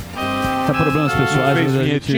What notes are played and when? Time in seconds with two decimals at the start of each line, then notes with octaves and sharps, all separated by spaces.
0.16 C4 G4 D#5
0.73 G#5 E6
1.08 F#4 A4 F5